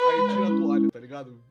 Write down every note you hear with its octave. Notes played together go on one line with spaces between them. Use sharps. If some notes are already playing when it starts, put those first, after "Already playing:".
Already playing: B4
G#3
C#4 E4